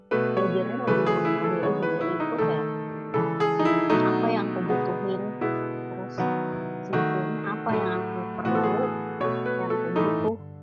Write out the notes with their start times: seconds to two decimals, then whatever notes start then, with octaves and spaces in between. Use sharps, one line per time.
0.11 B2 A3 B4
0.37 C#5
0.87 C#3 E3 A3 B4
1.06 G#4
1.25 E4
1.44 A4
1.63 D#3 G#3 B3 C#5
1.82 B4
2.01 E4
2.20 D#4
2.38 D#3 A3 A4
3.14 C#3 E3 G#3 A4
3.40 G#4
3.59 D#4
3.65 E4
3.90 B2 F#3 A3 D#4
4.66 B2 G#3 B3
5.41 B2 G#3 B3 E4
6.18 D#3 F#3 B3
6.93 D#3 A3 F#4
7.69 A2 F#3 A3
8.45 A2 E3 B3 F#4
8.55 A4
8.63 G#4
8.83 G#4
9.20 B2 A3 C#5
9.46 B4
9.70 A4
9.96 A2 E3 A3 D#4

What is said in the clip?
belajarnya lebih mengenal diri sendiri itu kayak hmm, apa yang aku butuhin. Terus sebetulnya apa yang aku perlu yang aku butuh